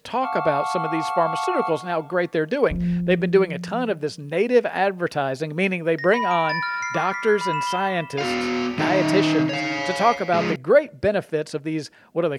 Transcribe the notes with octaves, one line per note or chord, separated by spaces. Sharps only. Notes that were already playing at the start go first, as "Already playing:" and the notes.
F5 F#5 A5 C#6 D6 F6
F3
A#6
B5
D7
A6
F6
C7
D6
B6
B5
E7
G7
B3 F#4 F5
D#3 D#4 G#4 B4 D#5 E5
C#5 F5
F3 G#3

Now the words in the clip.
talk about some of these pharmaceuticals and how great they're doing. They've been doing a ton of this native advertising, meaning they bring on doctors and scientists, dietitians, to talk about the great benefits of these, what are they